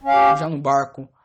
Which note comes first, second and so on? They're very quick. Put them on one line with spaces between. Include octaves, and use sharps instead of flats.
C#4 F5 G4